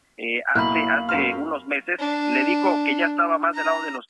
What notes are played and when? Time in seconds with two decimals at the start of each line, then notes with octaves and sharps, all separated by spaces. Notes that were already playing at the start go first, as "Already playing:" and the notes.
0.55 B1 A#3 E4 B5 F6
1.09 F#2 F5 C6 F6
1.99 D4
3.54 A#5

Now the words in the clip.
eh, hace hace unos meses le dijo que ya estaba más del lado de los